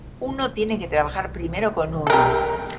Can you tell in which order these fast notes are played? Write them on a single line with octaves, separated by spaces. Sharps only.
A4 A#4 G4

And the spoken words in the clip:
uno tiene que trabajar primero con uno,